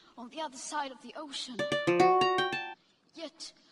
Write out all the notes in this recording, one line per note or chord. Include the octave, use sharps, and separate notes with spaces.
D5
D5
F3
F#4
A#5
G5
A5